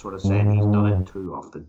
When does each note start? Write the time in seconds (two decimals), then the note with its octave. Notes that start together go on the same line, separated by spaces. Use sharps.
0.24 G2
0.35 G#2
0.94 F#2